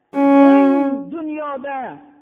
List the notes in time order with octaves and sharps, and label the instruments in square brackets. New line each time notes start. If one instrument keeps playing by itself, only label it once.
[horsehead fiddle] C#4